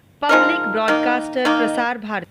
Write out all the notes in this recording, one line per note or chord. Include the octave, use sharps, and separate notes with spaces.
F3 G#3 D#4 A#4
D#3 A#3 D#4
D#3 A#3 D#4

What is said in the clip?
public broadcaster Prasar Bharati.